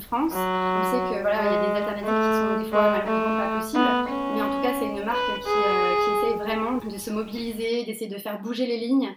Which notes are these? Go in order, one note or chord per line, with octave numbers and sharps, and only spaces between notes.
F#3
G#3
A3
G#3
A3
B3
C#4
B4
G#4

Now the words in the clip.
France. On sait que voilà, il y a des alternatives qui sont des fois malheureusement pas possibles, mais en tout cas, c'est une marque qui, qui essaye vraiment de se mobiliser, d'essayer de faire bouger les lignes.